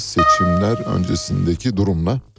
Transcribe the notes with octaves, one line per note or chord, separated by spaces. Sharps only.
D#5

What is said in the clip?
Seçimler öncesindeki durumla